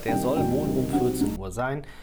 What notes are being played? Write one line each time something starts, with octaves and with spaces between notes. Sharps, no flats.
C2 C3 D#3 G5
E2 B2 F#3 A3 G5
C2 C3 D#3
C3 F#3 C4 D#4 F#5
A3 D#4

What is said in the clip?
Der soll wohl um 14 Uhr sein.